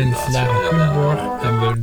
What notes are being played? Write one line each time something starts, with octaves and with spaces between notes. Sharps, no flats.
A5
A5
B4
D#5
G3
G#2
B3
A4
F#4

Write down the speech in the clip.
inderdaad. vandaag Ja, in ja, ja, Culemborg ja. en we